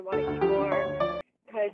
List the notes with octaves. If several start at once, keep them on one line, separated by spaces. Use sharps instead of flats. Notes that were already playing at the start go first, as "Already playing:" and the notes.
D2 A4
D2
F3 G4
D3
D2 C#5
D2
F3 D5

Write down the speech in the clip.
want to eat more, because